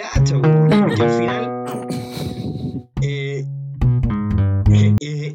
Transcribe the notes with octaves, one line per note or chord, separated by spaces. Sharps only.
C#3
D#3
G#3
G#2
A#2
B2
C#3
B2
A#2
G#2
E2
G2
G#2